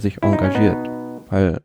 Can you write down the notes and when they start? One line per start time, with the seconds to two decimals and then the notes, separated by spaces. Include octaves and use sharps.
0.23 B2 E4
0.33 D#4
0.44 C#4
0.55 B3 D#4
0.73 B2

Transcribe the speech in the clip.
sich engagiert. Weil,